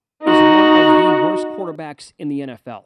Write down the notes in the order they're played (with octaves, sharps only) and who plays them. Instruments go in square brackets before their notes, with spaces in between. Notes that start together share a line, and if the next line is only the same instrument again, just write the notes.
[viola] D#4 F#4